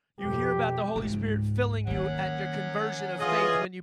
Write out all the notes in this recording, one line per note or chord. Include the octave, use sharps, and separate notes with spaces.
F2 B2 G4
C#2 G#2
D#3 A#3 C#4 F#5
E3 F4 G#4 D#5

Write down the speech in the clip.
you hear about the Holy Spirit filling you at your conversion of faith when you